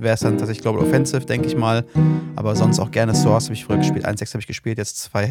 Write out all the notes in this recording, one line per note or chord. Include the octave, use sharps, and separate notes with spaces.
A#2 G3 C4 D#4
F3 A#3 D#4
F3 A#3 D#4
D#3 F#3 B3
D#3 F#3 B3
D3 F#3 B3 D#4
D3 F#3 B3 D#4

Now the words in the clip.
wäre es dann tatsächlich Global Offensive, denke ich mal. Aber sonst auch gerne Source habe ich früher gespielt, 1.6 habe ich gespielt, jetzt 2